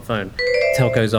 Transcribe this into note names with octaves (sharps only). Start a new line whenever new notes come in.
B4
C5
D5
C5 E5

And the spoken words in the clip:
phone, telcos